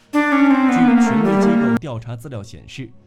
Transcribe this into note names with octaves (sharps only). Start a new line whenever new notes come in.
D4
C#4
C4
B3
A#3
A3
G3
A#3